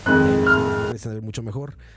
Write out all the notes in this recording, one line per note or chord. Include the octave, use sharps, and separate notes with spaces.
F2 D#3 G#3 F#6
F6